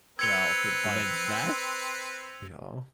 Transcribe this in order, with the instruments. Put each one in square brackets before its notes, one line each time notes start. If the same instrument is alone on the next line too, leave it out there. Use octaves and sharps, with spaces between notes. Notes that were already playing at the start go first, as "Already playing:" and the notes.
[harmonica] C4 B4 [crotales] E6 F7 [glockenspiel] G#6 C#7 G7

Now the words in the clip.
ja, auf jeden Fall. Moment, was? Ja.